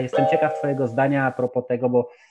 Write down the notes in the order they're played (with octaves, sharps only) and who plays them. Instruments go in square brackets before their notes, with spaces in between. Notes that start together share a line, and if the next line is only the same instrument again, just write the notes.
[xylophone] A#4 C5 C#5 D#5 G5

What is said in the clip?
Jestem ciekaw Twojego zdania a propos tego, bo